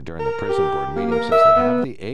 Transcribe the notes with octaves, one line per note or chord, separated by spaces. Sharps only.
A#4
G4
A#3
A#4
E5
B3